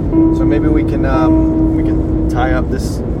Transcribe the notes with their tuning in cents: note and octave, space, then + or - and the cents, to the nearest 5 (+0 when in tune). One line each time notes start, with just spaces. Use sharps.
E4 -30
D#4 +40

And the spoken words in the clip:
so maybe we can um, we can tie up this